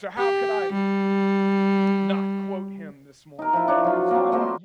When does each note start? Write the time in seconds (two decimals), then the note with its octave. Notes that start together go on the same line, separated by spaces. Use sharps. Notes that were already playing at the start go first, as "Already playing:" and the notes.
0.18 G4
0.73 G3
3.39 D#4 A#4
3.53 F3 E4
3.68 D4 C#5
3.84 F#3 F4
4.11 A#3 C4
4.32 A3 A#3 C5 C6